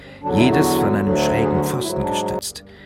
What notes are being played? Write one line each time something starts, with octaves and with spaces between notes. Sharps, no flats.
E2 D3 F#3 D4
E4
F#4
D2 D3 F#3
G#4
F#4
F#4
G#2 F#3 E4
D4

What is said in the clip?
jedes von einem schrägen Pfosten gestützt,